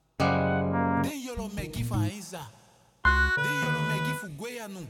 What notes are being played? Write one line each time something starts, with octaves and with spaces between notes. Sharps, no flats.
F#2 C#3 F3 G3 G#3 F#5
A#3
G3
D#3
A#2 B3
G#2
C#2 F#4 C6 F#6
D3 B4
D#2